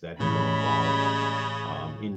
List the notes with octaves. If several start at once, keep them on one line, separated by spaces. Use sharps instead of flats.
A2 C#3 E3 G3 G#3 C#4 B5